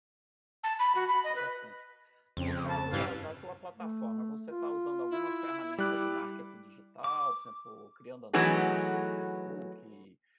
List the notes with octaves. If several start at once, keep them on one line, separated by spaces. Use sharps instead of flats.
A5
B5
F#4
B5
D#5
B4
F2 C#3 C4
A5
G2 E3 G3 F5
A3
F4
E4
G3 E4 D6 F#6
D6
E3 F#3 A3 B3 D#4 G#4